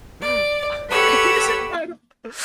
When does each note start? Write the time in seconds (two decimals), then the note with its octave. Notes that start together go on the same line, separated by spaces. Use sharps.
0.20 D5
0.90 G4 A4 B4 C#5 F#5 E6